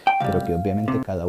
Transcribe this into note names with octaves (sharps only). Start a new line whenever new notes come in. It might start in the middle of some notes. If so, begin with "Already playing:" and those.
G5
C#2 C3 G3 F5
C3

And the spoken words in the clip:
pero que obviamente cada